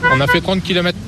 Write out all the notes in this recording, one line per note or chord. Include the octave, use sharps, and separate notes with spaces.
B4
C5
B4